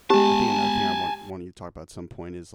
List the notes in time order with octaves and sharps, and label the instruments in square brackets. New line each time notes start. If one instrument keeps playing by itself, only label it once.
[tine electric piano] G#3 B3 [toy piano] G4 [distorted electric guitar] G#5 A5